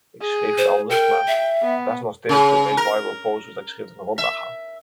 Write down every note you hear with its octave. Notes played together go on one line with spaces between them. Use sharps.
G#4
C5
A#4 G5
E5
B3
C#3
A#4
E5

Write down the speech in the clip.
Ik schreef het anders, maar dat is nog steeds de meest viral pose, dat ik schreef dat ik een rotdag had.